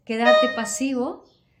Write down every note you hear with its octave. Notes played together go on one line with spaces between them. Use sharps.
D#5